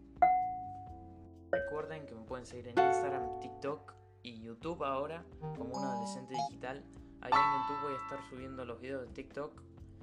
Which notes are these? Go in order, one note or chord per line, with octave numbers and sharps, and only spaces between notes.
F#5
C#5
F#4 A4 F5 F#5
D#3
F2
G3 G#5
D#3 F5 G#5
A5 B5 C#6 E6 B6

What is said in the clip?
Recuerden que me pueden seguir en Instagram, TikTok y YouTube ahora como un adolescente digital. Allá en YouTube voy a estar subiendo los videos de TikTok